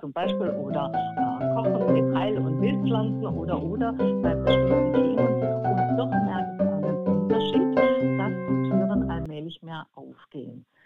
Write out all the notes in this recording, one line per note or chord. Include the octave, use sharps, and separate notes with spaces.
G3 C5
A2 D5
E3 E5
A2 F#5
C4 F#5
C3 E5
F#3 D5
B4
C3 C5
C4
C3
G3
C3
A3
E2
D3
C4
G3 B4
C2 D5
C3 C5
D4 C5
C4 B4
B2 C5
A3 E5
B2 F#5
F#5
C4 E5
G2 G5
F#3 F#5
G2 D5
F#3 C5
G2 B4
D3 A4
C4 A4
B3 C5
C3
F#3
C3
G3 E5
C2